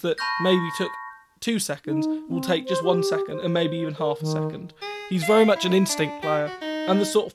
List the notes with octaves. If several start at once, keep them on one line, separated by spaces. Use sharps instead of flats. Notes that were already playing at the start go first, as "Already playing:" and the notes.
A5 B5 C#6 F6 G6 A#6
D#4
C4
C5
G4
C5
A#4
D#3
G#4
F5
E4
D4
G4
F#4
D#4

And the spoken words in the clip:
that maybe took two seconds will take just one second and maybe even half a second. He's very much an instinct player, and the sort of